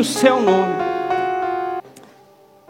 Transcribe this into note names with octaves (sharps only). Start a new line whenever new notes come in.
G#4
F#4
F4
F#4
F4